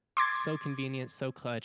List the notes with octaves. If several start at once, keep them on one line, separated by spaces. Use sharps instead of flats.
C6 D6 G#6 A6